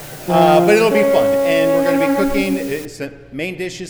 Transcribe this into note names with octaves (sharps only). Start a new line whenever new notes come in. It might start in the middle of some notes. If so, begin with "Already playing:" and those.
F3
C#4